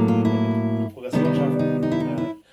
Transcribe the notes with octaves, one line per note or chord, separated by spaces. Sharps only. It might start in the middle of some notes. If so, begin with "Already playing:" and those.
Already playing: A2 F#3 A#3
F4
E4
C3 D#3 G3 B3 D4 D#4
D#4
D4
D#4
D#4
E4
D#4
E4